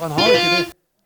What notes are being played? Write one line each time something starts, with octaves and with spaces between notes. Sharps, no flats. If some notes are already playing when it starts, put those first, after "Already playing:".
F4
B4
F4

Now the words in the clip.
han har ikke det.